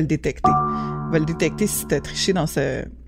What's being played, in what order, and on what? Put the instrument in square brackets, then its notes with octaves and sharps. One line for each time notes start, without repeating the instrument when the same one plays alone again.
[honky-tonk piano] D2 [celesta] F#5 D6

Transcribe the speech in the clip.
le détecter. Va le détecter si tu as triché dans ce,